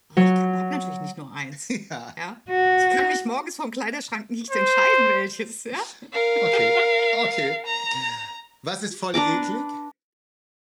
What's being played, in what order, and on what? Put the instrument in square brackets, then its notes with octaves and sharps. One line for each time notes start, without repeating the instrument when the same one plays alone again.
[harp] F#3
[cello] F#4
[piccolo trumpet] C5
[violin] A#4 F5
A#5
[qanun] D4 B4 A#5 D6